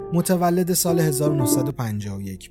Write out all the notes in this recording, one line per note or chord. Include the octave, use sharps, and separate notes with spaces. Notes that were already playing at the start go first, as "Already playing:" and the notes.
Already playing: G4
F#4
E4
D4
E4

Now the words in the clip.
متولد سال 1951